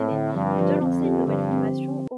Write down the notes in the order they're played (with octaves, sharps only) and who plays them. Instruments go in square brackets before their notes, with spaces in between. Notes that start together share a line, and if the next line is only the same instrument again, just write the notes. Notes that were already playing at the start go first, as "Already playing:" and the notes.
Already playing: [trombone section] A2 [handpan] C4
[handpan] D3
[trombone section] G2 [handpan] F3
[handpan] F3
[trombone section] F2 [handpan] C4
[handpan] G4
[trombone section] G2 [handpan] D3
[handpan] C4